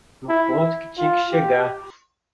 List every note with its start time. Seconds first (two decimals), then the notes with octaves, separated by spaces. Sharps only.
0.29 E4
0.98 F4
1.32 G4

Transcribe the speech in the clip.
no ponto que tinha que chegar.